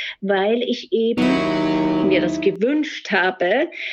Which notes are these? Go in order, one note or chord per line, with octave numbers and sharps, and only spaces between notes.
D#2 F#3 D#4 E4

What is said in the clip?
Weil ich eben mir das gewünscht habe,